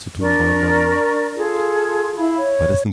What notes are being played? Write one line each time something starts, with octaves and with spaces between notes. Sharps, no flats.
D4 A#4 D5 C#6
F4 G#4 A4
E4 F5 B5
C#5